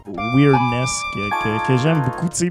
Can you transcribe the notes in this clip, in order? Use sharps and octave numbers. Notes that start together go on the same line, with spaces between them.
F5 D6
G#5 A#5 B5
D#4 F4 A4 G#5 A5 C#6 G#6
B4